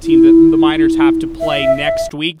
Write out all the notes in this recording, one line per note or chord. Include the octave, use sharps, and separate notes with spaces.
E4
E5